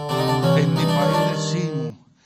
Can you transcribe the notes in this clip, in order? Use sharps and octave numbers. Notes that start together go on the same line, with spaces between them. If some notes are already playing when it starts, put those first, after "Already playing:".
Already playing: D3
C3 D4
D#4
D4
E3 C#4
G2 D#4
D4
C#4
D#3 D4